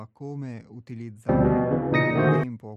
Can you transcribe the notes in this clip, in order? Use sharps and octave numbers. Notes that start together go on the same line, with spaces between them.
D2 B2 F3 G3 C4
B2
C#3 E3
A#2 D#4 D#6 A#6 C#7
D3 D#3 A3 F#4 C5
G#4